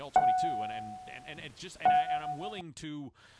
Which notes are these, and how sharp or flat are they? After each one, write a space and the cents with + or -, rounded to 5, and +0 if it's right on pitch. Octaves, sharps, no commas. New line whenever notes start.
F#5 +0
F#5 -10